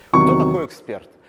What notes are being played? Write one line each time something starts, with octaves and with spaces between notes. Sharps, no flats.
E2 C3 D#3 F#3 C#6